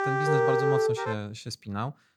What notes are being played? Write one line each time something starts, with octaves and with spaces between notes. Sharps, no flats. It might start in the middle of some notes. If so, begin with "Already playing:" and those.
Already playing: G4
A#4
A4
G4 A#4
A4 C5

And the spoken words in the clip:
ten biznes bardzo mocno się, się spinał.